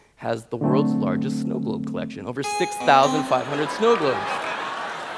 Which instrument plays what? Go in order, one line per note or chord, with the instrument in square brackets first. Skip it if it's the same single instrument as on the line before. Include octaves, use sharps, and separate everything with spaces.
[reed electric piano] D3 F#3 A3 C4
[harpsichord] G#4
B2
C4
[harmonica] G#4
B5
D6
G4
G#5
C#5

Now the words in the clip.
has the world's largest snow globe collection, over 6,500 snow globes.